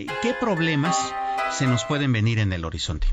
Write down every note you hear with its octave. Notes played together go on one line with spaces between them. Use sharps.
F4 G#4 B4 C5
A5
C4 C#4 G4 D#5
E4 B4 D#5
E5 C6